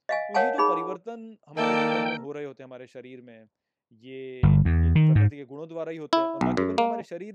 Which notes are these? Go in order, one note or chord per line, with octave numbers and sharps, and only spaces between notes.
D#5 F5 G#5
A#4 C#5 F5 F#5 G#5 A5
D#4 G#4 B5
D#3 A#3 A4 D5 G5
G1
E2
D#3
G#2
E4
B1
F#2
A#3